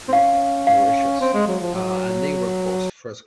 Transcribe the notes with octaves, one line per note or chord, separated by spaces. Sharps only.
C4
C#4 F5
F5
C4
G#3
F#3
F3
F#3